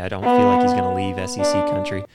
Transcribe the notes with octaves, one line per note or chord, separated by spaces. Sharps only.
B3
D4